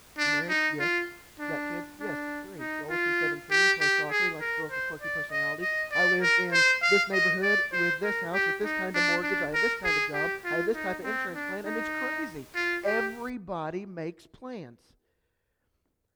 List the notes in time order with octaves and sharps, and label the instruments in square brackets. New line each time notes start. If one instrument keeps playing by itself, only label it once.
[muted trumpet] D4
D#4
F4
D4
D4
D#4
F4
G4
G4
G#4
A#4
C5
D5
D#5
D#5
D5
A#4
C5
F5
D#5
D5
C5
A#4
G4
D#4
D4
D4
A#4
G#4
G4
F4
D#4
C4
D4
D#4
F4
G4